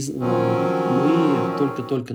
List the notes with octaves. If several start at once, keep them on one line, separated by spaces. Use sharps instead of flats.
D#3 F3 F#3 C4 C#4